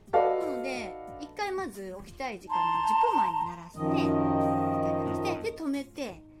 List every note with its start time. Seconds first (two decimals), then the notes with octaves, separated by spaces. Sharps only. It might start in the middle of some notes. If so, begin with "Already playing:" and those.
0.13 F#4 A4 B4 D5 D#5 F5
2.49 A5 A#5 C6
3.76 F#2 D#3 F3 D#5